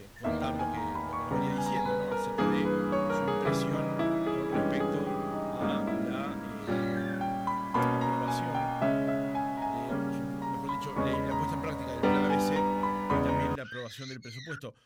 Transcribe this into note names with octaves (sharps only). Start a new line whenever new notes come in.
E2 D#3 A#3 E5
G5
G#5
A#5
B5
C#6
C#3 G3 B3 A#5
G#5
A#5
G#5
B4
A#4
G2 E3 A#3 G#4
B4
C#5
A#4
G#4
C#3 E3 G3 E4
D#4
E4
G#4
G2 E3 G#3 C#4 G4
G#4
G4
D#4
G#2 G3 A#3 C#4 D#4
E4
A#2 G3 C#4
G5
B5
B2 A#3 C#4 B5
A#5
G#5
G5
C#3 G#3 C#4 E5
E5
G#5
A#5
G#5
C#3 G3 A#3 C#4
A#5
B5
E2 C#3 G#3 C#4 C#6
B5
A#5
G2 G3 B3 A#5
G#5
A#5
B5
E2 C#3 G#3 B5
A#5